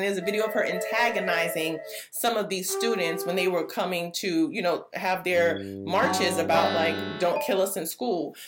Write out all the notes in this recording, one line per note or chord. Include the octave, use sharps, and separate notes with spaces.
A4 C#5 D#5 E5
G4
G2
F#3 D4 D#4 F#5
F#3 G#3 A3 D5 G5 B5
D5 D#5 A5